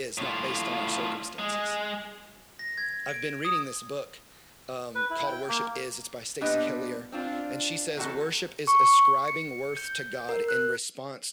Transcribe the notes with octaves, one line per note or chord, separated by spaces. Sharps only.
A2 F4
G#3
A#6
G#6
D7
D#6
B4
E4
G5
A#3
A#2 G3 B3 D4 B4 D#5
C4 D4 F4
C3 E3 A3 E4 F#4 A4
C#6
C#7
G6
A#4
F#6